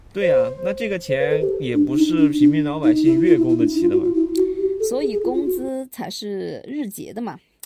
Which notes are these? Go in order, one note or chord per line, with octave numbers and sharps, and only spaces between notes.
C5
C5
B4
A4
G4
D4
D#4
D4
D4
D#4
E4
F4
E4
E4
D4
E4
F4
F#4
F4
E4
F#4
G4
A4
G#4
G#4
F4
F4
F#4